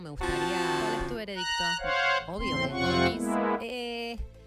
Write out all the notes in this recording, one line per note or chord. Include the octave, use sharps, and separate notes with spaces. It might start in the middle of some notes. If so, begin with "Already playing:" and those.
F3 C4 F#4 A5
A#5 F#6
C5 C#5 F5 F#5
E2 A2 C4 C6
F2 C3 C4 F4 F#5 C#6
G#3 A#3 B3 E4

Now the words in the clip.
Me gustaría... ¿Cuál es tu veredicto? Obvio que... OVNIs. Eh,